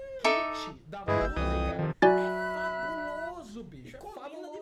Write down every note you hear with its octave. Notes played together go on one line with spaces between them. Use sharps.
D#4 A4 E5 D6
D2 G2 G#3 E4 G#4 B4 D#5 D#6
G1 E6 G6
C2 F2 E3 D#6
C3 D#3 F3
F#3 D5 E5 G#5 B5 F#6 A6